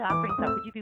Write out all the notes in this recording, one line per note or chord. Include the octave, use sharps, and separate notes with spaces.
E3 D6
D#6
A3 C4
E6